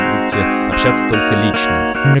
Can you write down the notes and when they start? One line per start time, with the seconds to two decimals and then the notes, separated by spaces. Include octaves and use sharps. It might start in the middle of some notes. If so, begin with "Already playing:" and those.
Already playing: G#3 C4 D#4 F#4 C5
0.32 G#3 C4 D#4 F#4 C5
0.72 G#3 C4 D#4 F#4 C5
1.13 A#3 D#4 F#4 C#5
1.54 A#3 D#4 F#4 C#5
1.95 A#3 D#4 F#4 C#5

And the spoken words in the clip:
будете общаться только лично. Но мне